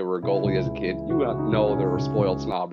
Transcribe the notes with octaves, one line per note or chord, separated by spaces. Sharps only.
C#3 E4
C#2
C#3
E3
C#3 F#4
C#3 E4
D#4
C#2
C#4
C#3
C#2
C#2